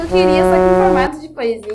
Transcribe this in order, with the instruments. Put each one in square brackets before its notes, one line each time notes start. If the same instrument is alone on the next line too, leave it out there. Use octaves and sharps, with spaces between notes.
[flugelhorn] F#3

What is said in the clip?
eu queria, só que em formato de poesia.